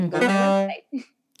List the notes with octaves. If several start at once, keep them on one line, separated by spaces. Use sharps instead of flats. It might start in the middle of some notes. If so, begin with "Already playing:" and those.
D#3
B3
G3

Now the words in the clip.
can go to my website.